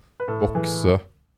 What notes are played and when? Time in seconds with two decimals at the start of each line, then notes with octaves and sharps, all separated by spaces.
0.20 B4
0.28 A2 A4
0.55 E3 G#4